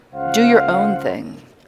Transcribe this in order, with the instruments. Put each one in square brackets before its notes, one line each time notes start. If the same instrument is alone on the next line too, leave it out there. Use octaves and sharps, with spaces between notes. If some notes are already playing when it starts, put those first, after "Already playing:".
[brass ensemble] C#2 C5 F#5 [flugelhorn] F5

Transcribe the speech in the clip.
Do your own thing.